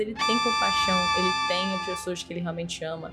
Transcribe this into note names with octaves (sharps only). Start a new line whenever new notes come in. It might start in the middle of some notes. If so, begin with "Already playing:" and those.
A5 D6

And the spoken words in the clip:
ele tem compaixão, ele tem as pessoas que ele realmente ama,